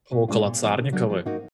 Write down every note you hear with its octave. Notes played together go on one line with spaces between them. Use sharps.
B2
G#3 D4 F4
A#2
F3 B3
D3
F#3 A#3 D4
F3
A#3 D#4 F#4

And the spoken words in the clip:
Около Царниковой,